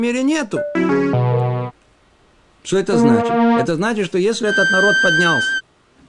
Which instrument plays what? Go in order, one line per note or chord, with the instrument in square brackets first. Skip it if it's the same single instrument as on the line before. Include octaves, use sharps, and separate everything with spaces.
[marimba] D5 F#6
[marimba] F#3 C4 F#4 [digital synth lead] E4
[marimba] D3 G#4 [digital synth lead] C#4
[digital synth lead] B2
[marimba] A#4
[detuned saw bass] A#3
[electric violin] G6